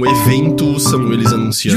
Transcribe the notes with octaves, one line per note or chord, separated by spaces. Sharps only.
D4 B5
C3
D4
D4
C3 D6
G3
C3 E6